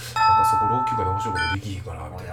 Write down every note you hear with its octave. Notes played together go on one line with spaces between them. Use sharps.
A5 E6 A6
F#6 A6 D7 G7